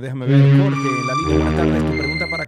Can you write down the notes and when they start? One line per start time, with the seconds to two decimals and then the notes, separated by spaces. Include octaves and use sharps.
0.25 C#3
0.69 D6
1.21 D#2
1.89 C7